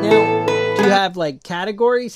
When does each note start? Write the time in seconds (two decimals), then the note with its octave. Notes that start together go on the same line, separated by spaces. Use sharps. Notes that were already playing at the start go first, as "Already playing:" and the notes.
Already playing: A2 E3 B3
0.11 A4
0.48 B4
0.79 G#4
0.83 B3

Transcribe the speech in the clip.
Now, do you have like categories?